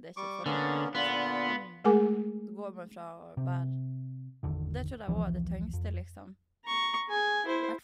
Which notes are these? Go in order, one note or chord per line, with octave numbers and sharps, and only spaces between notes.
G3 C#6 D6
D3 A#3 B3 C#4
A#2 D3 B3 F4
G#3 A3 G#4 A#4 G#5 D6
C3
G#1 E2 D3 D#3
E1 C2 E3 F3
F2
A#5 C#6
G#4 G#5
E4 C5